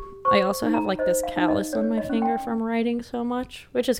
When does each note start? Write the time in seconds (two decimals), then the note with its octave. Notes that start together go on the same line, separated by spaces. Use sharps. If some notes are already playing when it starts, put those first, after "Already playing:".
Already playing: G4
0.25 C5 C#6
0.62 D#4
0.74 A#5
0.99 C5 D#5
1.23 F5
1.36 D#4
1.48 D#5
1.73 C#4 C#5
1.97 D#5
2.10 C#4
2.22 G5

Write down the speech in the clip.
I also have like this callus on my finger from writing so much, which is